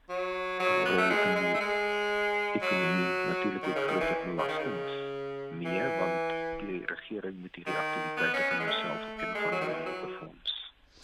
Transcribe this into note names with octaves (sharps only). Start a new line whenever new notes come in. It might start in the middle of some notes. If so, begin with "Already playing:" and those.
F#3
F#3
B3
A3
G#3
G#3
A3
G#3
F#3
D#3
C#3
D#3
E3
C#3
D#3
C#3
E3
D#3
B3
C#4
B3
G#3
A3
A3
G#3
F#3
D#3
E3
F#3